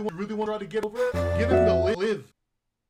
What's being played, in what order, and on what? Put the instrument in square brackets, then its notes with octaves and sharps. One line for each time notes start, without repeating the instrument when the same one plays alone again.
[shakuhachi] B4
[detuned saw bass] F2 [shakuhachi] D5
[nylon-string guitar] F#4 E5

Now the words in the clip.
want really want to try to get over? Give him to li- live.